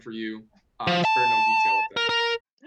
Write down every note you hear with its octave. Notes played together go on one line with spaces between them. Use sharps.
F3
A5
A#4
A#4